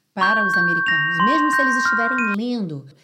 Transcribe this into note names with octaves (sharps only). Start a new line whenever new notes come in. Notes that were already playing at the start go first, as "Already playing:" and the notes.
C#6 G6
G6
A#6 F7
C6
G6 A#6
F6
D#7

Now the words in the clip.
para os americanos, mesmo se eles estiverem lendo